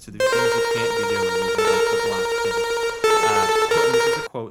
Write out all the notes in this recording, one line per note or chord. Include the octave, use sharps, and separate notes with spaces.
C5
A#4
A4
A#4
A4
A#4
A#4